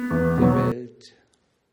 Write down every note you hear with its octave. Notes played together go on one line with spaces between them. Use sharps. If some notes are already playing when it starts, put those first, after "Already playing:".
Already playing: B3
E2
B2 F#3